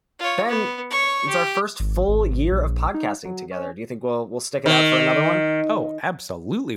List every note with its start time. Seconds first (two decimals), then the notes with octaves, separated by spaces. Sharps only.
0.19 F4 C#5
0.48 B3
0.91 C#5 C#6
1.28 G4
1.80 G#1
2.08 G#1
2.52 A#1
2.94 D#4
3.25 F#3
3.51 C#4
4.66 D#3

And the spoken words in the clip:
Ben, it's our first full year of podcasting together. Do you think we'll we'll stick it out for another one? Oh, absolutely.